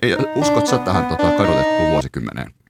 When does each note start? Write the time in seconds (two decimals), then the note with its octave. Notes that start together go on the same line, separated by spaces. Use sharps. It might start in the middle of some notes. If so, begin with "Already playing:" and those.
0.16 D#4
0.41 D4
0.68 B3
0.93 B3
1.19 D4
1.44 D#4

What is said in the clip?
Ei, uskot sä tähän tota, kadotettuun vuosikymmeneen